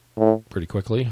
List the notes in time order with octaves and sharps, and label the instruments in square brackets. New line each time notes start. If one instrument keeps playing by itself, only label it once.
[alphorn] A2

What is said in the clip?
pretty quickly.